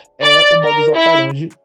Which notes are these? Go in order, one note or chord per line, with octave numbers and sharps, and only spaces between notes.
D5
A#4
E4